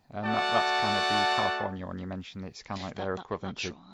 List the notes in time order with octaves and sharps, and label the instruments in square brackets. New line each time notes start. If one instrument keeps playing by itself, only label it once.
[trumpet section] A3 F#4 D5 F#5 A5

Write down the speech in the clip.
And that that's kind of the California one you mentioned. It's kind of like that, their that, equivalent to right.